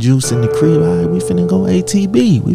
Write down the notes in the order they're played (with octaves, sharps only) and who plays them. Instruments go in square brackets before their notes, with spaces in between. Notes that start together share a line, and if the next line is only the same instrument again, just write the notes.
[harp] D2 B2 A4 D5 F#6